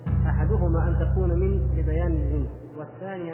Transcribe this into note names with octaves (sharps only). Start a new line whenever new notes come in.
C2 F#2 E3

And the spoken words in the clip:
أحدهما أن تكون من لبيان الجنس والثاني